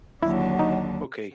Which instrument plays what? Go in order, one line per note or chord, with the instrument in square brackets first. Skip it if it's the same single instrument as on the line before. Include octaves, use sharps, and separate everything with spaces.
[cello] D#2 D3 [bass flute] F#3 [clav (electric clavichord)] E4
[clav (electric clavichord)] D#4